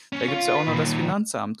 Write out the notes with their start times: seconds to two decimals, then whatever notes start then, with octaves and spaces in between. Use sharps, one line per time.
0.13 C#4
0.28 F4
0.55 B4
0.67 A#2 D#3